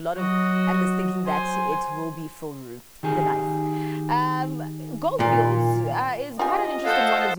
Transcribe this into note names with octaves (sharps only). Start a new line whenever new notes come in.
F#3 F#4 D#5
C5 G#5
D#3 G4 G#4
A#2
F4 G4 D#5 G#5
A4 C5 F5 F#5